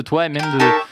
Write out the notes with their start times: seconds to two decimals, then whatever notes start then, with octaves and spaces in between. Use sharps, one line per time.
0.39 G4 A#4
0.60 D#4 G4 A4 A#4 C#5 E5 A5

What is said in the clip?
toi et même de,